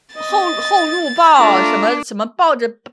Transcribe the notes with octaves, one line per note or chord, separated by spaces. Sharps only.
D#5 A6
A3 D4 F4 A#5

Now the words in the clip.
后后入抱，什么什么抱着